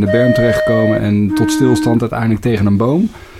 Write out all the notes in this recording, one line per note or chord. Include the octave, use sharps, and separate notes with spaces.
D#5
D#4